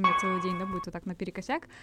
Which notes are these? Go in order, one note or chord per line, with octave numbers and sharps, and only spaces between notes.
C#6